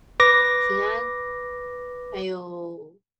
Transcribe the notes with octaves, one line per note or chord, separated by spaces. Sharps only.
B4 D6 A#6